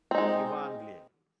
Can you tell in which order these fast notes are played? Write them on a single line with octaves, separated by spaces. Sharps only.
C4 D#4 G#3